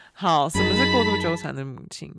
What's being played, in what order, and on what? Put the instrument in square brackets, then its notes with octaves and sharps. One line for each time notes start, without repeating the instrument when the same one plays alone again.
[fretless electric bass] F#2 [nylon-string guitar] D#4 G#4 A#4 [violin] A5 B6 [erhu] B5